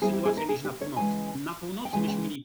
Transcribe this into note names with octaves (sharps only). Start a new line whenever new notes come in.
G3 C4 E4 G#4
G4
G#4
A#4
G#4
G4
C#5
C#3 E3 G#3 G#5
G5
C#3 E3 G#3 C#4 G#5
G5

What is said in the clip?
sytuacja niż na północy. Na północy myśmy mieli